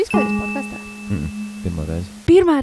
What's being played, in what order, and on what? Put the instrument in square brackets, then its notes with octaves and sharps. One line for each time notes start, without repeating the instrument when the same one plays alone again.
[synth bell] G#3 E7